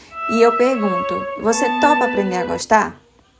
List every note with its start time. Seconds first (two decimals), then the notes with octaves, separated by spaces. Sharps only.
0.14 E5
0.72 C#5
1.49 B3 A5
2.03 B4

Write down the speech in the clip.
E eu pergunto, você topa aprender a gostar?